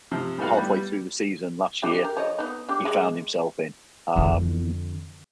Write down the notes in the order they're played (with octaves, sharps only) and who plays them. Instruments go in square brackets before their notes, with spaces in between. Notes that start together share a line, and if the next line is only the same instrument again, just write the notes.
[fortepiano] C3 F3
G3 A3 B3 F4 F#4
G3 B3
[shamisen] D4 G4
G4 A#4
F3 C#5 D#5
B3 D#4
D4 G4
G#3
[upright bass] F2 D3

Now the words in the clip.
halfway through the season last year he found himself in. Um,